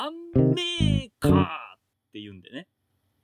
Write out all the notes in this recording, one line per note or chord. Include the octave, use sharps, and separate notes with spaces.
C3 D#3
G#1
F#2 D3